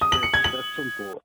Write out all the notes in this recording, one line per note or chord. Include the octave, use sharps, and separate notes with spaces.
D#6
F#7
C#7
G#6
F#7